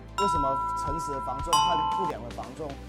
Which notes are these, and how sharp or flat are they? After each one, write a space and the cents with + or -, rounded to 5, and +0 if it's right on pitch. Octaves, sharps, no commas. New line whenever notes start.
B5 +0 E6 +35
A5 +0 C6 +0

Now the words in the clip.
为什么诚实的房仲和不良的房仲